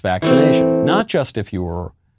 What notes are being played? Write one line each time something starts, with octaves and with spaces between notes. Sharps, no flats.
E3 A3 C4